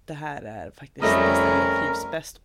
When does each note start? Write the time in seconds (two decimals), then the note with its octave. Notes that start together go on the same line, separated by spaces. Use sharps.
1.02 F2 G3 A3 C#4 A#4 D#5 B5